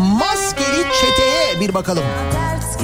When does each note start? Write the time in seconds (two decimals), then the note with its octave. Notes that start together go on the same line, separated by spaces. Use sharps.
0.18 G4
0.57 C#4
0.90 C5
1.95 C#3